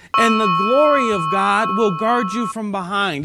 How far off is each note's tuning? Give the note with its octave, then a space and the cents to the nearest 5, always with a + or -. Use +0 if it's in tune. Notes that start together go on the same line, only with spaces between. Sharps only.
C#6 -20 E6 +0